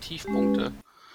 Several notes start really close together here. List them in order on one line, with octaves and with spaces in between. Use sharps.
G4 G#3 C#4 B4